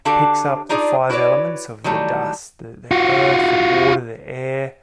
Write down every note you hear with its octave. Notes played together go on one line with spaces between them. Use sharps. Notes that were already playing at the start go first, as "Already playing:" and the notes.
D3 D4 F#4 G4 A4 F5
D4 D#4 F4 G#4 D5
E4 F#4 B4 C#5 D5
D#3 E3 F#3 G3 A3
F4 F#4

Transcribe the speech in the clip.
picks up the five elements of the dust, the, the earth, the water, the air,